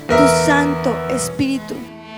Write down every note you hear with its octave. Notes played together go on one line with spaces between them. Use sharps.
E2 A#4 E5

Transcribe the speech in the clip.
tu Santo Espíritu.